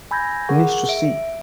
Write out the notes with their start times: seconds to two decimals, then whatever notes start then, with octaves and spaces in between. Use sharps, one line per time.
0.11 G#5 B5 E6 G6 G#6 A#6
0.49 G#4 A#4 F#5 C#6
0.89 E5 D7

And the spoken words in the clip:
needs to see